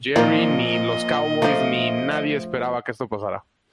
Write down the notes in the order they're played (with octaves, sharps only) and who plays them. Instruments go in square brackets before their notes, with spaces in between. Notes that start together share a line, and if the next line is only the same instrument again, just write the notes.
[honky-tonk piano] A#2 [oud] F3 C4 A#4 [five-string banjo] A#3 D5 [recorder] D#5
[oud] F3 A3 D4 [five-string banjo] A#3 C5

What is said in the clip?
Jerry, ni los Cowboys, ni nadie esperaba que esto pasara.